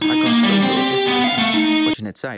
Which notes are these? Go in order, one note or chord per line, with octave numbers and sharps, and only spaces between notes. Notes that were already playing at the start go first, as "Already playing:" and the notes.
D#4
A#3
G3
C4
G4
B3
F5
A3
D#4